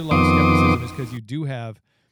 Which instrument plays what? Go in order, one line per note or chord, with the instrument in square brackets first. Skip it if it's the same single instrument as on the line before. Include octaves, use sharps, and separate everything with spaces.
[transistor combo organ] F2 D#3 B3 C6 D6 D#6